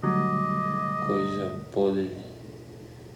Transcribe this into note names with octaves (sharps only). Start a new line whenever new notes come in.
D3 F#3 G3 A3 D#5 D6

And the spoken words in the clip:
Coisa podre.